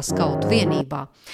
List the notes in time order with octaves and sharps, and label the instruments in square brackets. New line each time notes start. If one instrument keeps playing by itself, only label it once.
[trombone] F#2 [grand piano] D#3
[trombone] G#2
[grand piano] D#3 F#3